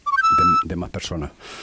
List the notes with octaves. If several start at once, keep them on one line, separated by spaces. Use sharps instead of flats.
D6
C#6
G6
E6